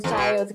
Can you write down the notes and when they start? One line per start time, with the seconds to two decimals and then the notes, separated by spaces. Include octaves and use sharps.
0.04 E2
0.11 A2
0.17 B2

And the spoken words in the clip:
Child